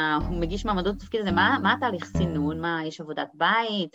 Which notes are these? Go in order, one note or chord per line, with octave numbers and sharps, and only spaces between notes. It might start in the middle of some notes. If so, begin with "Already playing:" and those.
E1
G2
E2